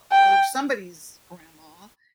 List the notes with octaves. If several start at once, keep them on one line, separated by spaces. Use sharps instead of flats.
G5